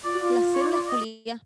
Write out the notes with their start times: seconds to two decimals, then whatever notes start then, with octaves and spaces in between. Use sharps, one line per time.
0.04 F4 D5
0.13 F#4
0.20 F4
0.54 C#5
0.60 D5
0.75 D5
0.89 D#5